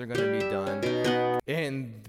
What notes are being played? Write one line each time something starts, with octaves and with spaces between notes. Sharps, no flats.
G3 G4
E5
C#4
B2 D#4
B3 D#5 F#5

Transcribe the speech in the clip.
are going to be done in